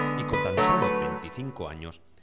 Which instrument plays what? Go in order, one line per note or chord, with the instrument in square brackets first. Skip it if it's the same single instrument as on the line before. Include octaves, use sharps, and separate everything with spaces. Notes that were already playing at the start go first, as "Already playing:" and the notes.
Already playing: [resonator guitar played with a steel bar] D3 G#3 B3
B4
D3 F#3 A3 C#5
B4